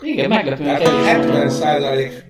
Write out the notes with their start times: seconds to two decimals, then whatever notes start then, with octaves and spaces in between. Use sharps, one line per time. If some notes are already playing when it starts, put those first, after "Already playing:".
0.85 A#3 B3 E4